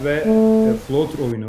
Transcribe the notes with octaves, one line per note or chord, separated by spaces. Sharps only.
A3